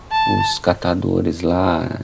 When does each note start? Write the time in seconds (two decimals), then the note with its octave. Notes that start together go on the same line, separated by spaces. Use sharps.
0.12 A5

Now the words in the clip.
os catadores lá